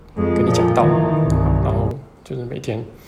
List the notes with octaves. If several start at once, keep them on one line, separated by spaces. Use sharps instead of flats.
F2 G#3
A#2 F3
D#3 E3
C2 G2